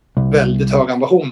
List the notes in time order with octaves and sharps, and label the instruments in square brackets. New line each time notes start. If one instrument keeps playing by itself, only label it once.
[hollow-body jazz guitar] C2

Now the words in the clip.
väldigt hög ambition.